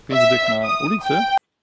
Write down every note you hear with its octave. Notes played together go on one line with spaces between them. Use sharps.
E5
D#6
G5